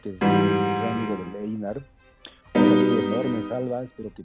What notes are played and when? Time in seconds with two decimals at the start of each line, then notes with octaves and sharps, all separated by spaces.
0.21 G#2 E3 G3
2.55 G3 B3 D#4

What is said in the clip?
que es un re amigo de Leinar. Un saludo enorme, Salva. Espero que